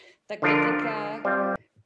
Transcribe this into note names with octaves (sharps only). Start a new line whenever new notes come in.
D3 F3 D4 F4 A#4
G3 C4 F4